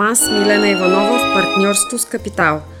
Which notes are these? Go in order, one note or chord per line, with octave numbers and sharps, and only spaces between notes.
C4 D#4 F#4 A4 F#6
F6
C#4 E4 G#4 E6
D#6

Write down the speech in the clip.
аз, Милена Иванова, в партньорство с Капитал–